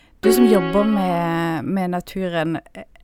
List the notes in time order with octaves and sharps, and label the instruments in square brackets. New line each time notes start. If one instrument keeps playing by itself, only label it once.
[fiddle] C#4 [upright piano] F#4